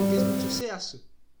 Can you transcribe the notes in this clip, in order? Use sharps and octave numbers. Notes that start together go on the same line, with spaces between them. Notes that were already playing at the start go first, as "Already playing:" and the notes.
Already playing: G3
C4